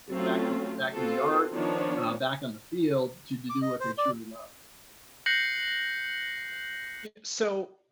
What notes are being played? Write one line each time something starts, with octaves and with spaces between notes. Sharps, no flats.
F#3 A3 C4 C#4 F4
B3 C4 F4 F#4 A4
D#3 F3 B3 D4 C#5
D6
D#5
C5
D5
F#6 G6 A#6 C7 C#7 F#7